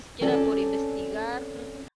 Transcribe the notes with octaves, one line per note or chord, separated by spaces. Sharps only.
C4 C#4 A4 D5 A5